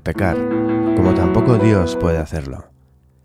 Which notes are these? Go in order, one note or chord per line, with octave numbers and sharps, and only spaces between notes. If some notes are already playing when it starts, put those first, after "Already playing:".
A2
B3
A2
A2
E4
F#3
F#3
E4
B4
B3
B4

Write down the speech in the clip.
pecar, como tampoco Dios puede hacerlo.